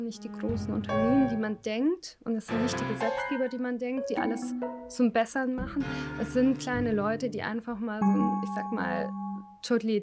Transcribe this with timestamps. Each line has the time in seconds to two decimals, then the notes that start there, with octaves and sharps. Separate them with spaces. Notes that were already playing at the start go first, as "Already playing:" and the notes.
0.15 G#3
0.49 F#2 A2 C3
0.89 A1 A#2 C#3 A#3 C#5 G5
2.48 G1 A#2 F3 A4 E5
2.72 C2 C3 F4 B5 G#6
3.00 C5 C#5 F#5 G#5 A5 C6
3.17 A#5 B5 F#6 G6 C7
3.97 C#5
4.17 B3 D#4 E4 F#5 G5 C#7
4.42 B3
4.62 B4 E5 A#5
5.58 F#3 E4
5.80 D2 B2 D3 A#3 F4
6.73 G#2 C#3
8.01 G3 G#5 C#6